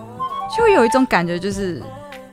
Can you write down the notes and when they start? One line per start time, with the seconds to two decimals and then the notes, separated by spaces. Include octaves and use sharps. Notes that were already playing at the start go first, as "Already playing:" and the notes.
0.19 C6
0.30 C#6
0.41 G5
0.51 A5